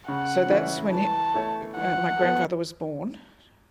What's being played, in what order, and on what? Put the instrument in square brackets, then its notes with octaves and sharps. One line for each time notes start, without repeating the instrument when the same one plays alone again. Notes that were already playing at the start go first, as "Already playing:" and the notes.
[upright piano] C#3 [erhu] F#5
[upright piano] E3 C#4 E4
[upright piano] E3 [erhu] A5
[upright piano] A3 E4 A4 C#5
[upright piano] E3 [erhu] F#5
[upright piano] B3 A4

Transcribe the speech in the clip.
So that's when he, uh, my grandfather was born.